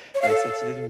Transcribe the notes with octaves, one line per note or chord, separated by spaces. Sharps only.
C#5
F5
A4